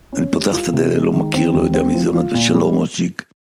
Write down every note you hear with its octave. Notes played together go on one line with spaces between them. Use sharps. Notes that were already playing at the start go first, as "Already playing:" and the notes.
C#4
G3
F4
C3
G#3
D#3
C4
D#2
C4
F3
F4
A#2
G3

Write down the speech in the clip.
אני פותח את הדלת, לא מכיר, לא יודע מי זה, אומרת שלום מושיק,